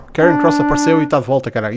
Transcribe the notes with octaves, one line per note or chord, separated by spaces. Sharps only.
D4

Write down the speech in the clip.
Karrion Cross apareceu e está de volta, caralho.